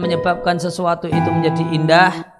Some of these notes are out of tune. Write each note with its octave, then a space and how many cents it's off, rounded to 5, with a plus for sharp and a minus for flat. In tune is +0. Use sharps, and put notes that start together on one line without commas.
B4 +25 D#5 +0
E3 +0 G5 +0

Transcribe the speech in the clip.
menyebabkan sesuatu itu menjadi indah